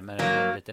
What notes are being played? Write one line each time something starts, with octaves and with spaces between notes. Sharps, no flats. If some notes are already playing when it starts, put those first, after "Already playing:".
F#3 A#3